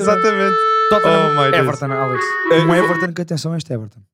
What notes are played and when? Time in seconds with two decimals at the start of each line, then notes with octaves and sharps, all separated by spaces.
0.01 A4
1.85 G#4
2.14 F#4
2.45 E4
2.77 F#4